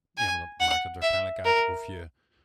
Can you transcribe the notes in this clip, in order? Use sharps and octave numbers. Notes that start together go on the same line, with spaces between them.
G#5
F#5
E5
A#4